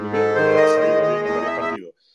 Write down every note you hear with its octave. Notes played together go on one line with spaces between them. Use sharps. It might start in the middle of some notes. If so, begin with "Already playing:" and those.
Already playing: G#2
A4
D#3 C5
D#5
G#3 D#5
D#5
E2 D#5
E5
E5